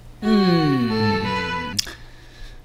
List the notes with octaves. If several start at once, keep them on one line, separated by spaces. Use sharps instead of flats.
F#4
A4
B4